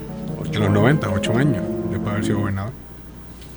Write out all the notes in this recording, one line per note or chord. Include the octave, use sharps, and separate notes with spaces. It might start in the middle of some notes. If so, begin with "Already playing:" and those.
Already playing: D#3 A3
F#3
D#3
D#3
B3 C5
G#3 C5
G#3 C#5
F3 D#5
A2
F3
A2
A2
C#3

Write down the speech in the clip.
en los 90, 8 años, después de haber sido gobernador.